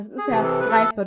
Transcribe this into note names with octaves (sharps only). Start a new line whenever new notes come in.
G#4
C3 E3
A4
B4
A4